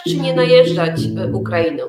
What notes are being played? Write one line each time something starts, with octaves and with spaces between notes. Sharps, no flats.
E3
E3
E3
A2
A2